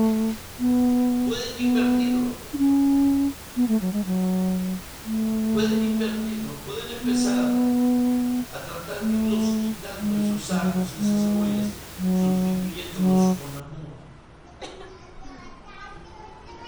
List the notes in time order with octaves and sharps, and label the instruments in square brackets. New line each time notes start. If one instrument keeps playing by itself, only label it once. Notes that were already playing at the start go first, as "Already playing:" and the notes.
Already playing: [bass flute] A3
B3
B3
D4
C#4
B3
A3
F#3
G#3
F#3
A3
B3
A3
G#3
F#3
F#3
F#3
G#3
F#3
F#3